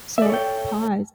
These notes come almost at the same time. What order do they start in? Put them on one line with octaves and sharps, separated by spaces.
E5 D5 A4 C#5 G5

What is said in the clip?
So pause.